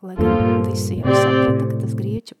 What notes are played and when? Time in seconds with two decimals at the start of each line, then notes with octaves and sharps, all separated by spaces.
0.18 E2 G2 F3 A#3 F4 A4
0.40 G2 A#2
0.97 A#2
1.04 A2 C3 C4 G4 D5
1.48 A2 C3